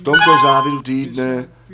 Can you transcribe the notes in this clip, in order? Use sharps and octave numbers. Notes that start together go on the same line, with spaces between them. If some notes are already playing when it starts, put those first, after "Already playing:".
F#6
G#5
C6